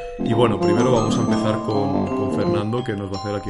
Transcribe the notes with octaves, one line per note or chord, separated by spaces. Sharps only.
F1
C#2
F3
B2
D#2
D1
A2
C#3
G1
C3
D#2
F3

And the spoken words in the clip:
Y bueno, primero vamos a empezar con, con Fernando, que nos va a hacer aquí